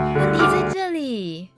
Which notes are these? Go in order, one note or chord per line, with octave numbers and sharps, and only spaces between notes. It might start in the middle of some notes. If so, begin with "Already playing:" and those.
Already playing: D2
D3 G3
D2 D6 F6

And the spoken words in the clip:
问题在这里。